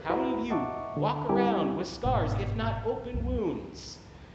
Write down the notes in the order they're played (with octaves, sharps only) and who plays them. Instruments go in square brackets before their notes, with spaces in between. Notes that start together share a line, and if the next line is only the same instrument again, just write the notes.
[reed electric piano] E4 F#4 B4 C5 A#5 B5
D#5 E5 F#5 A5 C#6 D6
D3
G3 C4 E4 G4 G#5 D6
[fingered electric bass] G1 G#2 B2
C2 F#2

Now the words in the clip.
How many of you walk around with scars, if not open wounds,